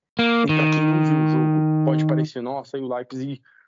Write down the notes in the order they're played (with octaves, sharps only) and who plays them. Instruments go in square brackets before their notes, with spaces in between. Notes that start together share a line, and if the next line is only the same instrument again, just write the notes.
[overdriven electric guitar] A#3
D#3